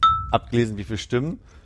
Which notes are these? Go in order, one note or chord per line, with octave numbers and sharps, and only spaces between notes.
E6